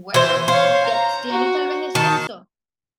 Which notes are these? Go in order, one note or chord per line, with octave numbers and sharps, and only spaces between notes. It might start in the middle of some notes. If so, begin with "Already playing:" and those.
E3 C5
C5 C#5 F5
A#5
F#4
D#3 A5